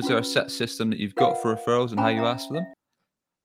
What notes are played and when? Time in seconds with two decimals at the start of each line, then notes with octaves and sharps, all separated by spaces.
0.02 C#4 F4 F#4 B4
1.17 F4 A#4 B4 D#5 F5 F#5
1.97 C#4 C5 G5 G#5 A#5 B5
2.17 E5 A#5
2.54 E5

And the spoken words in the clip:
Is there a set system that you've got for referrals and how you ask for them?